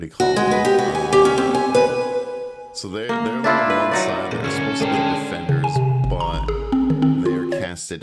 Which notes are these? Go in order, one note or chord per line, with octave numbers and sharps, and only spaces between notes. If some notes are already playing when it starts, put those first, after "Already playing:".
F#4
G#3
B4
G4
F#4
G#5
G4
C#4
C4
G#5
B4
A#3
D4 E4 F4
B4
F#3 D#4 D5
A#2 G#3 C#4 E4
D2 G#2 A#3 C#4 F#4 A#5
A4
D2 G#2 D3 D#3 C5 G5 A5 A#5
D3 D4 G#4 C5 F#5
C#3
G#5
C3
G1
A#5
G#1
G#4
C4
D#3
C4
F4
C#5